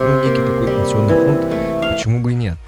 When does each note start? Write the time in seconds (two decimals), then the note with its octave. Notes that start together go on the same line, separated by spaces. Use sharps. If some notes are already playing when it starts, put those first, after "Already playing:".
Already playing: C3
0.26 A#3
0.67 G3
1.09 E3
1.51 A3
1.82 F5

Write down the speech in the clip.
Ну, некий такой пенсионный фонд, почему бы и нет.